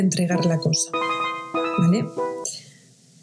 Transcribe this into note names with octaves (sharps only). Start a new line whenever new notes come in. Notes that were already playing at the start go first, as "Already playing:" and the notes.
Already playing: E4
E4 B4
E4 B4 D#6
C6
D#6
D#6
C6
E4 B4 D#6
E6
D#6
E4 G4 B4